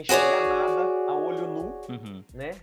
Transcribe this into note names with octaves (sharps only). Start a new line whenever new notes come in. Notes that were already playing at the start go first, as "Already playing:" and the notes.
F#4 G#4 B4 C#5 D5